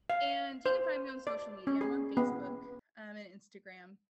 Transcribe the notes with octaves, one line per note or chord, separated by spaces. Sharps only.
F5
C5
D5
C#4
G#4
B3